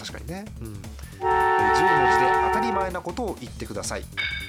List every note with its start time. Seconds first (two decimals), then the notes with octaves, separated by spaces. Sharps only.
1.21 F#4 A4 G5 A#5